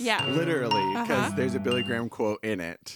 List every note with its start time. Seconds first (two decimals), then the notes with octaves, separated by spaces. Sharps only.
0.19 C#3 E3 F7
0.71 A#5
1.11 G2 E3
1.71 F7